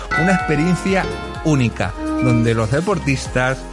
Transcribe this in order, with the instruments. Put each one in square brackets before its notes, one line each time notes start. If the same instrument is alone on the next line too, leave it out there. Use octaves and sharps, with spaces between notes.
[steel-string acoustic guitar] F#5 A5 [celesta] E6 F#6 B6
[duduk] F4
[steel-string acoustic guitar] A4
[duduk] D#4
[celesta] D7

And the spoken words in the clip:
Una experiencia única, donde los deportistas